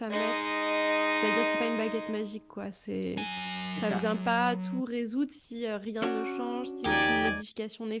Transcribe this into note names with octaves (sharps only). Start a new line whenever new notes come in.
G#3 D#4
F#3 G#5
C#4 D4 F#4
D#2 F3 D#4 G4 D5 G#5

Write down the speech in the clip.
à mettre. C'est-à-dire que c'est pas une baguette magique, quoi. C'est ça ne vient pas tout résoudre si euh, rien ne change, si aucune modification n'est